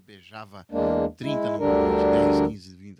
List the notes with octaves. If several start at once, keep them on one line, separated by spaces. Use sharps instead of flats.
E2 G#3 A#3 D4
G#3 E4
D2 D3 G3 D4 A#4